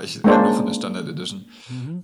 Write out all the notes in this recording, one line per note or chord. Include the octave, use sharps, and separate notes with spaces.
G#3 A#3 C#4 D4 C5